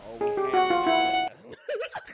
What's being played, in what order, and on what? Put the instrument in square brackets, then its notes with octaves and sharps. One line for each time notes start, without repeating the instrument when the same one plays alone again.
[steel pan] G#4
G4
[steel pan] F#4 [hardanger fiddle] F#5
[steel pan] F4
[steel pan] E4 [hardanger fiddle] F#5